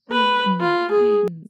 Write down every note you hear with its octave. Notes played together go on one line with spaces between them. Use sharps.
B4
F4
G#4